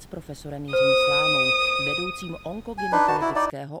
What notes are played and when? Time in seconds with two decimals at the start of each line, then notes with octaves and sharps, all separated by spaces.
0.73 C5 D#6
2.78 G#5
2.92 D4 D#4 B4
3.08 F#4 A5
3.21 E4
3.36 D#4 D5